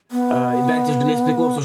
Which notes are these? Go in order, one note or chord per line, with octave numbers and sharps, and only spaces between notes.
B3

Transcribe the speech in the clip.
a bent iš dalies priklauso.